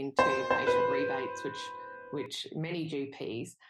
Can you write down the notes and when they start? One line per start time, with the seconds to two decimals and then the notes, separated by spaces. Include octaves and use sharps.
0.19 C5
0.51 C5
0.67 B4